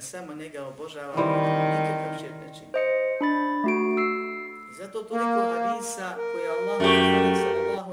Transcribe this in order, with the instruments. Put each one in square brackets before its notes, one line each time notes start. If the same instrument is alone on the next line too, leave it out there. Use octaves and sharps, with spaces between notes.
[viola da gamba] D#3 [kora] E3 G3 C4
[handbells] C5 D#5 C#7
D4 B5 A6
A3 F#4 D7
E6 C7
[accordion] A#3
[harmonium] A#4
[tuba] F#2 [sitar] A3 F#4 G4